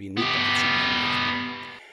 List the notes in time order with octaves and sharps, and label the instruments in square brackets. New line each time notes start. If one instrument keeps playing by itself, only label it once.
[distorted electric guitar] B3 G4